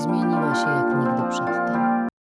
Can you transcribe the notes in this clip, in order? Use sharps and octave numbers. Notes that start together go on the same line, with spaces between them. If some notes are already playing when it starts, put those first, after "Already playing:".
Already playing: A#2 D4
G3
G4
G3 F4
D4
F4
A#2 F4
F3
C4
F3
A#2 F4
G3 G4